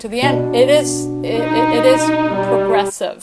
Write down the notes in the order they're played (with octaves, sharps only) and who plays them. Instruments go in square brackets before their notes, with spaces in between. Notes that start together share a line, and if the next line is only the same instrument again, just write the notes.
[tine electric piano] B2 D4
[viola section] D#4
G3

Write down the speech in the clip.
to the end it is it, it- it is progressive.